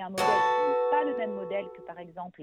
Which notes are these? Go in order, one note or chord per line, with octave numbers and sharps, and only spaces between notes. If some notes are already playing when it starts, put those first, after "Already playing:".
F#4 A4 B4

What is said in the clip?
un modèle qui n'est pas le même modèle que par exemple